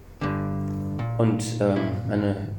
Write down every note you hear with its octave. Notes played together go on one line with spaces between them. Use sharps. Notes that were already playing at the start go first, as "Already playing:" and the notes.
G2 D3
A#2
A#2 E4